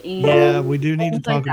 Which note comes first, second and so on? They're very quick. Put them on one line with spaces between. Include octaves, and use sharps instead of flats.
A4 D5 F4